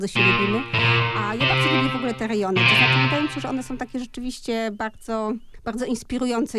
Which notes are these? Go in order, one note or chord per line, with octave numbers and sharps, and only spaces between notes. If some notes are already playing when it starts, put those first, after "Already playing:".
A#2
A2
A#2
C3
A#2
C3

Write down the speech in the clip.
bardzo się lubimy. A ja bardzo lubię w ogóle te rejony. To znaczy, wydaje mi się, że one są takie rzeczywiście bardzo, bardzo inspirujące,